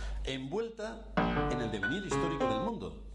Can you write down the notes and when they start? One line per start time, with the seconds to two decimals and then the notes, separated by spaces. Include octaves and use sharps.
1.17 A#1
1.36 D3
1.83 F#6
2.11 C#3
2.40 C4